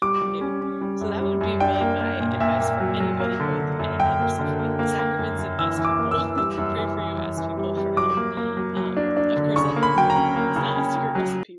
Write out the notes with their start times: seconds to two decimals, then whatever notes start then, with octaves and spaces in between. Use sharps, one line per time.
0.02 G3 D6
0.22 G3
0.41 C#4
0.61 C#4
0.81 G3
1.01 F#2
1.21 G3
1.41 F#2
1.60 D4 G5
1.81 A#3
2.00 A#3
2.20 A#2
2.40 A#2 E5
2.60 A#3
2.80 F#3
3.00 F#3
3.20 A#3
3.40 D3
3.60 D3
3.79 F#2
4.00 F#2 G5
4.19 A#3
4.39 D3
4.59 A#3
4.79 A#3
4.99 A#3
5.19 F#2
5.39 F#2
5.59 E3 E6
5.78 E3
5.85 D6
5.98 A#3
6.11 E6
6.18 E3
6.38 G3 E6
6.58 F#2
6.78 E3
6.98 E3
7.18 F#2
7.37 E3
7.57 G3
7.77 G3
7.97 F#3 D6
8.17 A#3
8.37 A#3
8.57 F#3
8.77 F#3
8.97 D4
9.17 D4
9.36 D3
9.56 C#3 C#6
9.76 A#3
9.83 B5
9.96 F#3 G5
10.10 A#5
10.16 C#4
10.36 A#3
10.56 C#3
10.76 C#4
10.96 C#3
11.15 F#3